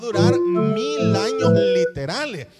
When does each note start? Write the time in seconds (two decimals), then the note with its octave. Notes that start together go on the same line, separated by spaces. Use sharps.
0.14 A2 E3 G3 F4
0.56 D3 A3 A4
0.99 A2 F3 A3
1.41 A2 F3 A3 B4